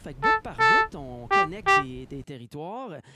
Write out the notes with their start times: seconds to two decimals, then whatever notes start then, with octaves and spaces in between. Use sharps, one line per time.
0.23 A4
0.60 A4
1.31 G4
1.67 G4